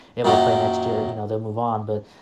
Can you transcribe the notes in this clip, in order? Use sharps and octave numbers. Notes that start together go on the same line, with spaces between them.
F#2 A#2 D#3 F#3 C#4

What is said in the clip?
able to play next year. You know, they'll move on, but